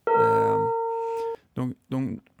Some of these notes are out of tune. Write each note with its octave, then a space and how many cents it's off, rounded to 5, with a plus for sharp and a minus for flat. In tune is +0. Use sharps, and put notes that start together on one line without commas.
A#4 -30